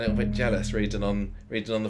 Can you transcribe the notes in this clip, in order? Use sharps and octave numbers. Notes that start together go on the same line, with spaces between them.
D#1 G#3